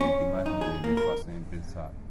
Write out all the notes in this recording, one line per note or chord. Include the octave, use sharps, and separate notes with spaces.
C#4
D#4
G#4
A#3
A#4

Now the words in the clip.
e que mais me, me fazem pensar.